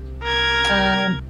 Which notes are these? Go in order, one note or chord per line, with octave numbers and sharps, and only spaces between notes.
A#4 G#6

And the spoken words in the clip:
Um.